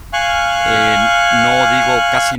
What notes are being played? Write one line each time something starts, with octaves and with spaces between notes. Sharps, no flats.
F5 G#5 C#6 F6 F#6